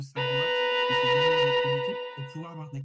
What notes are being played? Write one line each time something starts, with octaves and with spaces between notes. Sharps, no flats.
B4 A#5